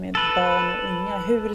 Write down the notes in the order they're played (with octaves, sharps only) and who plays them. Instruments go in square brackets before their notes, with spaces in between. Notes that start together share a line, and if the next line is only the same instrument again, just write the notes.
[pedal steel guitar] A4 B4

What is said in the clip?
med barn och unga. Hur,